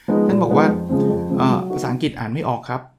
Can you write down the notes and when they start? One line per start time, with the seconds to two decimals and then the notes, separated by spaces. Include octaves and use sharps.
0.08 F3 G#3 B3 D#4
0.28 A#2
0.48 F3 G#3 B3 D#4
0.68 F2
0.89 C#3 F3 G#3 C4
1.09 F2
1.29 C#3 F3 G#3 C4
1.49 F#3
1.70 B3 D#4 F#4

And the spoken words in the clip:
ท่านบอกว่าภาษาอังกฤษอ่านไม่ออกครับ